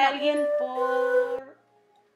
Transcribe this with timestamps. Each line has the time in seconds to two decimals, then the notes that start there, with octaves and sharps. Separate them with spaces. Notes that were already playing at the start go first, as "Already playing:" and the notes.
0.18 D5
0.77 B4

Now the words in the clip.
a alguien por